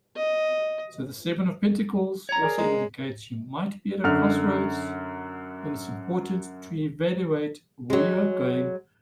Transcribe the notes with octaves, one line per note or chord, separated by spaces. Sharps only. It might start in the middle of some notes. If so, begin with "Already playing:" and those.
D#5
C#5 A#5
G#4 A#4 D5
G#3
F#2 D3 F6
F#3 G#3